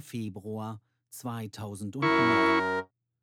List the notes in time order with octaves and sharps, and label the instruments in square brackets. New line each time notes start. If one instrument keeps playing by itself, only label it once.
[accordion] F#2 A#4 [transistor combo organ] E4 C#6